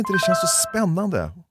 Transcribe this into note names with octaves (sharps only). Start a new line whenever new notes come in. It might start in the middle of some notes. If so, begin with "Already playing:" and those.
C6
G6
E5
E6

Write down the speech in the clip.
inte det känns så spännande.